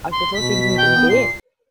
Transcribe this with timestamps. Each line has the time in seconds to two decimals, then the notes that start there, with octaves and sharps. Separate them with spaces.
0.11 C6
0.34 B2 B6
0.77 G5
0.96 B3
1.09 A#2 C7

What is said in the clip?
As pessoas têm que entender